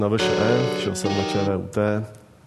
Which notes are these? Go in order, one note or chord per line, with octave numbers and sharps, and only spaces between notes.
D3 F#3 G#4 A4
D#4 G4 A#4